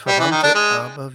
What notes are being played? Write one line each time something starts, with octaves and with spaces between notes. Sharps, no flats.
G3
E3
D#3
D4
G#3